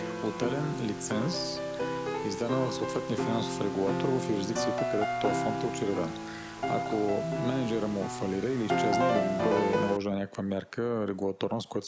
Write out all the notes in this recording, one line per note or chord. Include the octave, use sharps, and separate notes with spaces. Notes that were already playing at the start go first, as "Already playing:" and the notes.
Already playing: A2 F3 B4
C3 F3
C3 E3 C5
D5
D5
C3 E3 B4
G#4
A4
C3 E3 C5
C5
C3 F3
C3 F3
B2 D5
E5
F5
C3 E3 F5
A2 E3
C3 E3 F5
F5
E5
C3 E3 E5
B2
C3 F3 F5
F5
C5
D5
E5
A2 F3 D5
B4
A4
B4